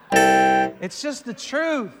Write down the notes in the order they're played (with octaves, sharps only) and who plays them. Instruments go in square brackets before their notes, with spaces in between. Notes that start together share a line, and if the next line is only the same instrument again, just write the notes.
[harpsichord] C2 A4 [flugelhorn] G5